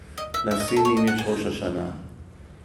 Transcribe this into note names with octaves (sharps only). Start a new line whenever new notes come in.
D#5
E5
E5
D#5
C#5
A4
C#5
D#5
F#5
G#5